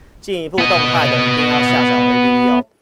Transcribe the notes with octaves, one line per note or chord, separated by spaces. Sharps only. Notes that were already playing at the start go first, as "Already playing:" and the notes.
B3 D#5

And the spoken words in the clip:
进一步动态的，一定要下载 APP 哦。